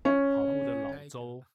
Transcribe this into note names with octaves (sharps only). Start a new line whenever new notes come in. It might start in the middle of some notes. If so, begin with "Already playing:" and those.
C#4